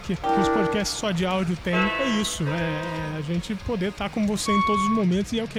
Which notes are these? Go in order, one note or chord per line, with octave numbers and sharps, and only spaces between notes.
D4 E4 G4 A#4
F3 A3 E4 B4
D#4 B4 C5
C#6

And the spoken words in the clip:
Que, que os podcasts só de áudio têm. É isso, é, é a gente poder estar com você em todos os momentos e é o que